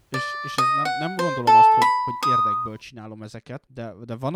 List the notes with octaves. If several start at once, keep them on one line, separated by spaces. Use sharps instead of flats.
D5
D#5
F#5
C5
A4
B5
D#6